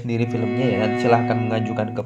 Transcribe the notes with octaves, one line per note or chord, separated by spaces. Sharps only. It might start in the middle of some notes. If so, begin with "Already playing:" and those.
B2 F#4